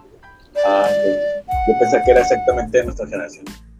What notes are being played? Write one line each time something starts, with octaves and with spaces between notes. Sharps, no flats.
D5
F#5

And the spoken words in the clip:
Ah, ok. Yo pensé que era exactamente de nuestra generación.